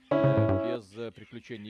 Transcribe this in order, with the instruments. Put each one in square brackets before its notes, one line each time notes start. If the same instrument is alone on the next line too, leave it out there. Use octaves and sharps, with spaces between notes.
[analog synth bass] D3 [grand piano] C#4 E4
[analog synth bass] C#3
A2
G2